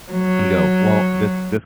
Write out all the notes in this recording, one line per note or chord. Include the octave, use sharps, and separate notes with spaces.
F#3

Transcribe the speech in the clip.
you go, Well, this this